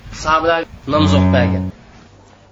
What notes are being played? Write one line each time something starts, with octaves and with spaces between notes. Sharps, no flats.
F#2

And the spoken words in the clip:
sahobalar namoz o'qib